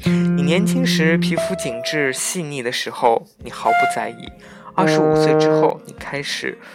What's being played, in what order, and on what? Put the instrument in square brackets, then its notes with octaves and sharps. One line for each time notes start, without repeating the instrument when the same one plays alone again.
[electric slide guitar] F3
E5
[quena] F5
[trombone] D#3